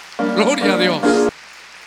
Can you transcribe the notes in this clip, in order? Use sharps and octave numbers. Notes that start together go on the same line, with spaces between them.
G3 A#3 D4
G3 A#3 D4
A#3 D4 F4 G#4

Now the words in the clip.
Gloria a Dios.